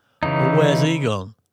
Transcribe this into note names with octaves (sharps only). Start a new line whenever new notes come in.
C#3 E3 D#4